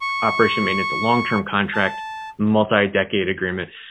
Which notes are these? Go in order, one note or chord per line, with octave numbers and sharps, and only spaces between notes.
C#6
A5